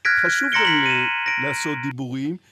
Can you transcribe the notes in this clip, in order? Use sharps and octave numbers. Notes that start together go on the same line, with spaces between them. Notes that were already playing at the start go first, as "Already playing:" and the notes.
F6 F#6 G#6 A#6 B6 D7
A#5 C6 A#6 C#7 D7 G7
B6 F#7
D#7 E7
A#6 D7